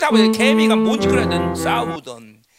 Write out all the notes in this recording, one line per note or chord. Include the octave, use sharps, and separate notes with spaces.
A3
A3
F2 C3 E3 G3
F3
E3